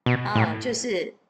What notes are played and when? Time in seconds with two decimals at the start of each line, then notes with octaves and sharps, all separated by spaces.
0.06 B2
0.36 A2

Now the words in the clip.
啊，就是